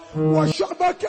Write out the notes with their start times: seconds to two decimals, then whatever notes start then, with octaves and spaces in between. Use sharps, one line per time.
0.15 D#3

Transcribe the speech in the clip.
وشبك